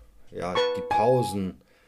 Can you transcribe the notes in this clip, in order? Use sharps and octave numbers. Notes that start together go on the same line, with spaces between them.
B4 A5 C#6
G#5